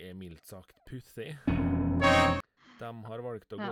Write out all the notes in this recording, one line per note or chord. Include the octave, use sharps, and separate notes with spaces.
E1 F2 C#4
C4 D#4 C#5